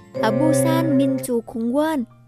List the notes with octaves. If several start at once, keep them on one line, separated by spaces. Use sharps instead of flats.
C3 C5 C#5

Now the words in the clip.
ở Busan Minju Khủng Quân.